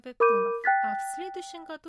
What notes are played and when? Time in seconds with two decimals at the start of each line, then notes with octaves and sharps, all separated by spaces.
0.20 A#4 B5 D6 G6 D#7
0.64 G5 F#6 A6 B6